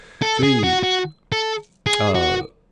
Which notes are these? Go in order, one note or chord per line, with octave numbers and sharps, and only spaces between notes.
A4
G#4
F#4
F#4
A4
G#4
F#4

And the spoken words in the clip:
所以，呃，